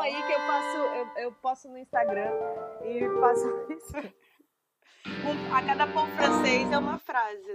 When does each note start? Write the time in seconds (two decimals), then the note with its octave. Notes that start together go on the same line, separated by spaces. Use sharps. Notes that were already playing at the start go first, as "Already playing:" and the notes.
0.12 D4 C5 B5
1.93 D5
2.09 G5
2.25 A4
2.41 F5
2.56 E5
2.81 B4
3.01 G4
3.16 A#4
3.37 G4
5.06 F1 G2 G3
5.62 F#2
6.20 B1 D#4 F4 A#4